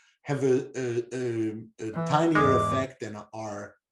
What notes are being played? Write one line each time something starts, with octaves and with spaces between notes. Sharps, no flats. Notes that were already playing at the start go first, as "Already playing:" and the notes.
E3
E2 G#2 G#3 D6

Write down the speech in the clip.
have a, a, a, a tinier effect than our